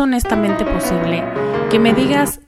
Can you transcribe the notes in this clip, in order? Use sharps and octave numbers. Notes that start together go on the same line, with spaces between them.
G4
A#2 E4
B1 D#4
B1 C#4
B1 B3
A#2
B1
C#3 G#3
D#2 A#3
C#3 G#3
D#2 G3
D#2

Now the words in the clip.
honestamente posible, que me digas